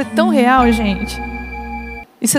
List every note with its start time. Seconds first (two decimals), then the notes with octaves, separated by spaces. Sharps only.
0.01 F#2 A3 D5
0.58 B1 F#2 B2 A#3 C#4 G#5 D7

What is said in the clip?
é tão real, gente. Isso